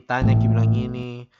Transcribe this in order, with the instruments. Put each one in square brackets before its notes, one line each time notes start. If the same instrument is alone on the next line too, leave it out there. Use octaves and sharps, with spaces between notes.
[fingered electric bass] A1 A2 A3